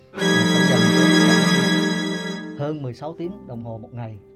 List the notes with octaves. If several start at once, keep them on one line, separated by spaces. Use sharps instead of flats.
F3 G3 A3 D#4 G#6 B6